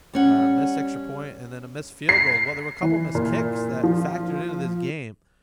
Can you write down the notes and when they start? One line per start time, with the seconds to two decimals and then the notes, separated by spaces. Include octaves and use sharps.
0.13 G3 C#4 F#5
2.09 C7
2.82 E3
3.15 A#2
3.83 F3